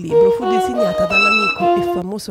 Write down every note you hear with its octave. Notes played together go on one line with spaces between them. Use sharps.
A#4
F#4
D#5
E6
F4